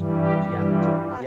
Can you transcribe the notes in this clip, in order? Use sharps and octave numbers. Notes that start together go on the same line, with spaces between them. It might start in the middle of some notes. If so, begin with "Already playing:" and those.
Already playing: G2 E3 G3
G4
G2 E3 G3
F4